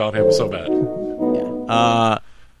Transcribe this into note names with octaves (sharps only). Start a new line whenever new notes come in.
E2 C3 D#3 F#3 A3 A4 C5
B2 A3 D#4 F#4
A2 F#3 A3 B3 D#4
E2 B2 F#3 C4